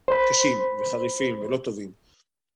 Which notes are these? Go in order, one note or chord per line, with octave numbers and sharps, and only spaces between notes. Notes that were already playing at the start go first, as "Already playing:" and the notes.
C5 B5